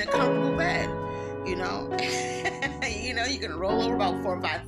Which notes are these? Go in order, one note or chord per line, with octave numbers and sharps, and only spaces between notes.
C#5
C#3 E3 G#3 C#4 B4
F#4
C#3 F#3 A#3 C#4 F#4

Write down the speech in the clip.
a comfortable bed. You know, you know you can roll over about four, five,